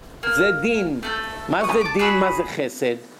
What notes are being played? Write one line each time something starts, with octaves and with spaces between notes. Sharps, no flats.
A#3
A3 A4 G6
C#6 D#6
A5 D6
F#4 G#4 B5 E6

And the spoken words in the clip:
זה דין. מה זה דין, מה זה חסד?